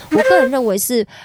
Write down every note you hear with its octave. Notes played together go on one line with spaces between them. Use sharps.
D#4
D#5
C5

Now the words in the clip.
我个人认为是